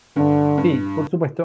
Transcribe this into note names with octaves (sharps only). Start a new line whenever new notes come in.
G2 D3
G2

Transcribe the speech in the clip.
Sí, por supuesto.